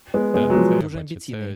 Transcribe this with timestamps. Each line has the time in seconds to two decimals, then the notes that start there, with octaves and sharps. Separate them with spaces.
0.14 G#3 B3
0.34 G#3 B3
0.50 F#3
0.55 F3 G#3